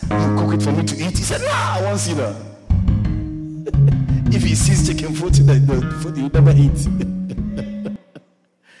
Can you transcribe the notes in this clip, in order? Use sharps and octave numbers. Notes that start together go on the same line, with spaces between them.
F#2
G#2
G#2
F#2
G#2
D#3
C#3
C3
C3
A#2
G#2
C#3
D#3
C#3
F3
D#3
C#3
C#3
D#3
F#3
G#3